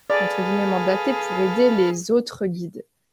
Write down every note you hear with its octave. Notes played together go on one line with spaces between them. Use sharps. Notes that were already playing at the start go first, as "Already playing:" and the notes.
G#4 A4 B4 D5 F5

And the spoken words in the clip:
entre guillemets mandatée pour aider les autres guides.